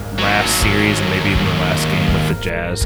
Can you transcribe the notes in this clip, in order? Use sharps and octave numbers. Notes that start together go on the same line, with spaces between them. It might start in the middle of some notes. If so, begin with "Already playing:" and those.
D#2 F#3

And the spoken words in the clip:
last series and maybe even the last game with the Jazz?